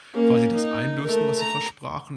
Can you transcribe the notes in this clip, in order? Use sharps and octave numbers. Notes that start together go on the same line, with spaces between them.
A#3 C#4
D#4
A3 A#4
A#5